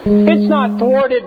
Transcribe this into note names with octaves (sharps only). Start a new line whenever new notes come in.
G#3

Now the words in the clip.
It's not thwarted